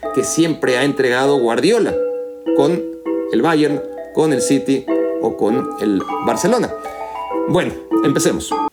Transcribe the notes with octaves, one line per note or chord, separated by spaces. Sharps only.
D4 A4 E5
D4 A4 D5
D4 B4 E5
D4 B4
E4 B4
E4 G4 B4
D4 B4 D5
E5
D4 B4
E4 G4 B4 E5
D4 A4
D6
D4 A4 G5 B5
E5 A5
E5
D4 A4 E5
D5 G5
E5 A5
G5 B5
E4 G4 B4
E4 A4
D4 A4 A5 D6